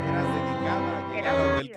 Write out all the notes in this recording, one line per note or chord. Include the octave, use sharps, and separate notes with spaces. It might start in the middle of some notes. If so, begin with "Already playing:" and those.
Already playing: F#2 C#3 E3 G3
C4
G2 E3 G3
E2 C3 D#3 C#4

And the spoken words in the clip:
Era dedicada a llegar Era a donde él vida.